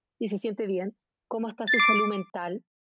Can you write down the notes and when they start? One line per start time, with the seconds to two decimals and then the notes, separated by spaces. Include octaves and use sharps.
1.68 A6
1.74 C7
1.80 D6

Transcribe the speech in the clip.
si se siente bien, cómo está su salud mental,